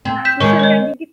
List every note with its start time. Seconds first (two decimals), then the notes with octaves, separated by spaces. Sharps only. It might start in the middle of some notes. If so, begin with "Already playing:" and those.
0.05 C4
0.25 G6 B6 E7
0.40 D#3 G#3 C#5 C#6
0.59 C#5 D#5